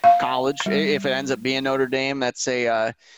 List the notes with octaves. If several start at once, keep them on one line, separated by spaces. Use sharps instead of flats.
F5
G3